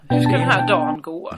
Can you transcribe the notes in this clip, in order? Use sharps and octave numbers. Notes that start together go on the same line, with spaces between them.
B2 B3 D4 G5
A5
A5
G5